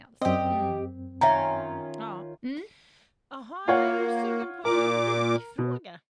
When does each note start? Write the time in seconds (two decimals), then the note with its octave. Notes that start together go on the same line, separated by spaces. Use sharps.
0.22 F#2 C4 G4 D#5
1.21 D#3 C#4 F4 E5 A#5
3.68 A#3 F4 C#5 F#5
4.65 A#2 A#4 D6
5.58 B2